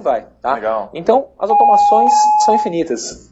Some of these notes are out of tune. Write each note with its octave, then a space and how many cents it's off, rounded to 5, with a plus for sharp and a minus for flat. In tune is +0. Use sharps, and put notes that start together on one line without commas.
G#5 -20
G#5 +35